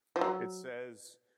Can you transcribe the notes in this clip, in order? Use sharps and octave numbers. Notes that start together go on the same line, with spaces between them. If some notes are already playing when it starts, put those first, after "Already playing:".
F3
F#3